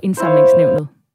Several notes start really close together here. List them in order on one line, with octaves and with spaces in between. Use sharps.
C5 E4 C#5 F5